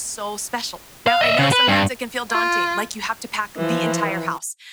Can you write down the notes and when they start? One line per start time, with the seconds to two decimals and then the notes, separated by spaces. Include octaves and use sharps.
1.07 F5
1.21 D#5 E5
1.39 C#3
1.52 B4
1.68 G2
2.31 F4
3.57 E3 F3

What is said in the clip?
so special. Now, I know sometimes it can feel daunting, like you have to pack the entire house.